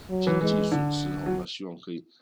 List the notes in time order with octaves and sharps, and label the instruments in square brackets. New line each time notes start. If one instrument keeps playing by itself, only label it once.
[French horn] F#3
[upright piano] E3
[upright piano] E3 [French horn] G#3
[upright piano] D3
F#3